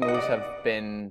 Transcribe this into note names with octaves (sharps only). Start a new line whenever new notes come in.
D#5
F#5
D5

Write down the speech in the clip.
moves have been